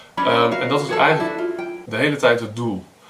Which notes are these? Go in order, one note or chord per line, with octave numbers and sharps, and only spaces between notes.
C#4 D4 C#5 B5
F#4 A#4 F5
F#4 G#4 A4
D4 E4 F#4
F4
G5